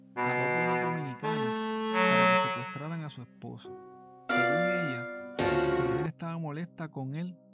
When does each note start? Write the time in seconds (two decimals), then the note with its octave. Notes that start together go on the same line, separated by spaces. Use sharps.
0.17 B2
1.24 A3
1.93 F#3
3.65 F#4
4.29 B3 F4 F#4 D5 F5
5.39 D2 C#3 F3 F#4